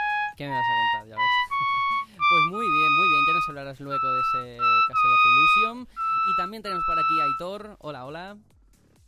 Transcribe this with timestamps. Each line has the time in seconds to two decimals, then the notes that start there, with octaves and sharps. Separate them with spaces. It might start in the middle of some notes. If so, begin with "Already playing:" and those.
Already playing: G#5
0.50 A#5
1.18 B5
1.52 C#6
2.21 D6
2.55 D#6
3.92 E6
4.61 E6
4.96 D#6
5.98 E6
6.67 E6